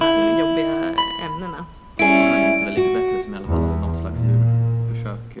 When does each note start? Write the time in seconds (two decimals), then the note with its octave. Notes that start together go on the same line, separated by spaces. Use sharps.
0.01 E4
0.98 B5
1.99 G3 C#4 E4 G#4 D7
2.77 F#4
3.47 E2
4.13 A#2